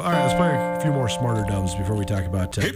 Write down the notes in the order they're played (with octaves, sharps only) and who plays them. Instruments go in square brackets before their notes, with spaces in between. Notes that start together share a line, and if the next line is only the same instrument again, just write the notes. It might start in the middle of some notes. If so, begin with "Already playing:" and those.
[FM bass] F3 [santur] D4 [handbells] C5 F5